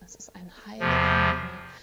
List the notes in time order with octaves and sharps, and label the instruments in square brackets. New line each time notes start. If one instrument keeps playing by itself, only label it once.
[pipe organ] E2 C3 F3